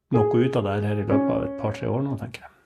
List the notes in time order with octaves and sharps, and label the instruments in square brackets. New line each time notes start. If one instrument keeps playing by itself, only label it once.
[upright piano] G#4
C#4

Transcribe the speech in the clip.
noe ut av det her i løpet av et par-tre år nå, tenker jeg.